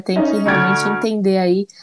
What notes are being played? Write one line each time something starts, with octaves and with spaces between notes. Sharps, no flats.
C#4 D#4
D2 C#6 F6 G#6 D7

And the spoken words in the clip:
Tem que realmente entender aí